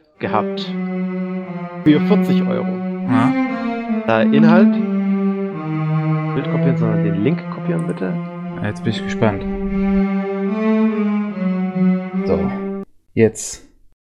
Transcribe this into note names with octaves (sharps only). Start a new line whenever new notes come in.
G3
F#3
F3
F#3
F#3
C4
A#3
A3
G3
D#3
E3
E3
F3
F3
F3
G3
G3
A3
G#3
F#3
F#3
G3